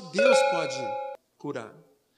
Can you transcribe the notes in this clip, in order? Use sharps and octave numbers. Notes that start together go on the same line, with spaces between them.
C#5
C5
G#5